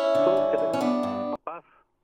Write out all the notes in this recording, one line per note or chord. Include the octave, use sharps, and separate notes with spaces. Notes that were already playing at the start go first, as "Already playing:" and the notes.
Already playing: C#4 E4
D3
G2
E3
C#4
G2 B3 D4
G2